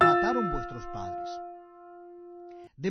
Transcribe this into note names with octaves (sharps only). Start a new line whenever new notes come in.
F4 E6 A6